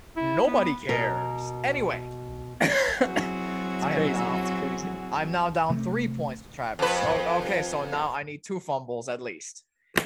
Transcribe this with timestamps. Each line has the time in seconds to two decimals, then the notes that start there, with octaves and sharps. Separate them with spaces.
0.16 E4
0.47 B3
0.89 B2 A#4
3.02 F#3 C4 E4 F#4 G#4
5.69 C3 A3
6.79 F2 B4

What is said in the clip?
Nobody cares. Anyway, it's I crazy. now- It's crazy. I'm now down three points to Travis. Oh, okay, so now I need two fumbles at least.